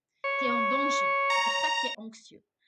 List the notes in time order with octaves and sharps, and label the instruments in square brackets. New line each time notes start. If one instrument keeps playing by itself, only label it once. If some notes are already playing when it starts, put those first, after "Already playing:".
[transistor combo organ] C#5
[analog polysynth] A#5